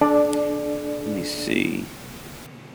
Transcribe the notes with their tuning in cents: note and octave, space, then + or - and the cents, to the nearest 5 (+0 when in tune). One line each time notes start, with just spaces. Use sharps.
D4 +0 A4 -40 D5 +15